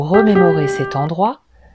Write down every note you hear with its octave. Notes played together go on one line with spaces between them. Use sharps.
G4
G4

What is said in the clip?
remémorer cet endroit